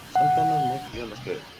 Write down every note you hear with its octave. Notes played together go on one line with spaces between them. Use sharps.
F#5